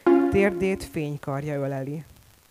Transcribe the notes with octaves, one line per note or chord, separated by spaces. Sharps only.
C#4 F4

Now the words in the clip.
térdét fénykarja öleli.